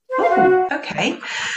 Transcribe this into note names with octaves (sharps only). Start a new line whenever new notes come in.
C5
F5
F#4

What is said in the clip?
Oh okay.